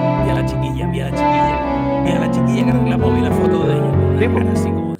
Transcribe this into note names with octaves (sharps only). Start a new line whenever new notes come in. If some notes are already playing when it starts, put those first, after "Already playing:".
Already playing: C3 F3 D4 E4
C2
C2
F3
C3 D4 E4
C2
B3 C#4
C2
F3 A#3 C4
C3
A3 B3
C2
F#2 A3 B3
E3 F#3 G#3
C#3 G3 A3
F#2 G#3 A#3
F#2
E3